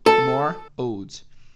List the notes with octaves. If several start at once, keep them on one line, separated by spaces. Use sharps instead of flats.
A4